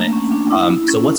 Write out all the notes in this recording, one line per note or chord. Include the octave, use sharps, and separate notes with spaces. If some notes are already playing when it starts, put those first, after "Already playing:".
Already playing: A3 A#3 D4
C#4
D4
E4
C#4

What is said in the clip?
it." Um, so, what's